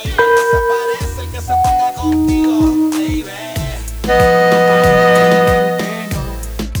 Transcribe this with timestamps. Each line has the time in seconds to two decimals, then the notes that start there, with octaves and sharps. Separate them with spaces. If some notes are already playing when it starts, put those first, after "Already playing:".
0.18 A#4 B5 G6
1.49 F#5
2.03 D#4
4.08 F3 B3 D#5